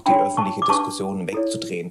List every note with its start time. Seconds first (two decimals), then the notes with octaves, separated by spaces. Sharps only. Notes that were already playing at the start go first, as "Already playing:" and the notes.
0.06 D4 F#4 C#5 G5 B5
0.37 A5 C#6
0.62 D6
0.69 D4 G4 B4 A5 C#6
1.33 E4 A4 C#5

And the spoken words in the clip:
die öffentliche Diskussion wegzudrehen